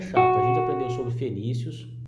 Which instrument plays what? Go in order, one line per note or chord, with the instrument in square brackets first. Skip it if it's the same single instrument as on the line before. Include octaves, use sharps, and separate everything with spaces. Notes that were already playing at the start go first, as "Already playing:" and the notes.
[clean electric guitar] F#4